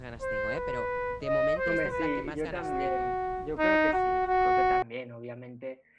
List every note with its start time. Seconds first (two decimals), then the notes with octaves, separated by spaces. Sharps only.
0.22 C5
0.56 B4
1.23 D#5
1.58 C5
1.91 B4
2.58 F#4
3.59 D#4
3.93 F#4
4.27 F#4